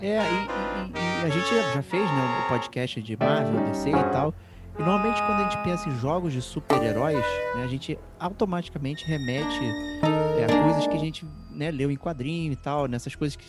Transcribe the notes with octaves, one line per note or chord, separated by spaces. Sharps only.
G#3 A#4
C4 D4 D#4 F4 B4
D#4 G4 A#4
C#4 A4 C#5
C4 G#4 A#4 C#5 A5 A#5
D3 A3 G4 D5 E5 G5
G3 C#4 D#4
G2 C#4 F#4 G#4 C5 F#5
G#3 D#6
D3 G4 D5
B4
A#6
A#3 D4
D#3 D#4 A4 A#4
G#3 A#3 D4